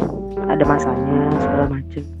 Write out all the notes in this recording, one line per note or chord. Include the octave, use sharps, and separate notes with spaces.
G3
G3
D#2
G3
F2
G1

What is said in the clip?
ada masanya segala macam